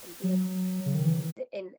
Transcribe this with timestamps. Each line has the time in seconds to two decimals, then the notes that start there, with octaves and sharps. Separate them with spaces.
0.23 F#3
0.86 C#3
0.95 D#3
1.05 E3